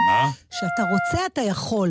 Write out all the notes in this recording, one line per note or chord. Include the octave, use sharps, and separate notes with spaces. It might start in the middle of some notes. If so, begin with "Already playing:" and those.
Already playing: A#5
F5